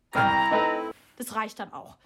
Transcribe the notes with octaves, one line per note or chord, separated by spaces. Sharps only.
C2 E4 G5 A#5 F6
A3 C4 D#4 B4